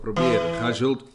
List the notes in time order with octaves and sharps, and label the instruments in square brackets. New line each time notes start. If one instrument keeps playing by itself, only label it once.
[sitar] E3